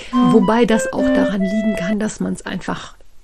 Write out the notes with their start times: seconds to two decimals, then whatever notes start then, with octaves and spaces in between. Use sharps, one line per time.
0.12 B3 C6
0.41 B5
0.69 C5
0.97 C4 D5
1.39 E5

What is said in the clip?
Wobei das auch daran liegen kann, dass man es einfach